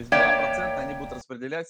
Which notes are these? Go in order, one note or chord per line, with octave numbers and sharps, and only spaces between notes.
A#3 C#5 D5 E5 G5